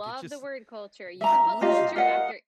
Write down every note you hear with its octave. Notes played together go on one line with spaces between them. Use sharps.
E5 A#5
F4 G4 D#5 F5
A#4 D#5 F5 F#5